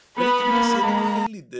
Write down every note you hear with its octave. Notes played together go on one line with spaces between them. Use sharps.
B3 B5
A#3
G#3 A#5